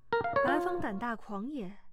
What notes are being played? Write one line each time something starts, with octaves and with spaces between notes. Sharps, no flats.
A#4
F5
C#5
F4